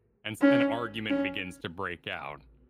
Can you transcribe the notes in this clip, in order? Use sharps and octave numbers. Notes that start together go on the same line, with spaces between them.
C#4
C#4